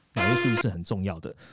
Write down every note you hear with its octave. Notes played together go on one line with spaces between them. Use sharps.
F4